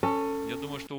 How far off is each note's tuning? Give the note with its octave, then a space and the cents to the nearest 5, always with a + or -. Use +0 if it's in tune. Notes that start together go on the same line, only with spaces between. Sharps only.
C#4 +0 A4 +20